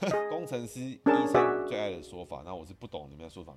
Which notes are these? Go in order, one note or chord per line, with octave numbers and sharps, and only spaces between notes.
G#4 D#5
C#4 D4 G#4 A#4 A5
F#4 G#4 D5 E5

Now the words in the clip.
工程师、 医生最爱的说法，那我是不懂你们的说法。